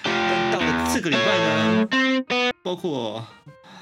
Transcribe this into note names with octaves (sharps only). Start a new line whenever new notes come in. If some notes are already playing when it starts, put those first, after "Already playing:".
F3 G4
E2
A3 C#5
C4
B3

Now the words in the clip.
但到了这个礼拜呢，包括